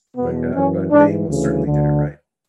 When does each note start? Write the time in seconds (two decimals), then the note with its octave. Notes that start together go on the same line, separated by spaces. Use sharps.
0.17 E2 B2 B3
0.53 F#2 E3 C#4
0.92 G#2 E3 D4
1.28 D2 C#3 E3
1.65 D2 D3